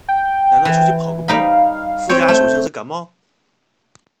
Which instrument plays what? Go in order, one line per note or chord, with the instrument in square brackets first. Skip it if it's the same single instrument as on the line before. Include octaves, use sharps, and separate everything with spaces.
[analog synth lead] G5
[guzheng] E3
[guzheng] G3 D#4 B5 [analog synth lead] F5
[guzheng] C4 C#5 [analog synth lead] G6
[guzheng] A3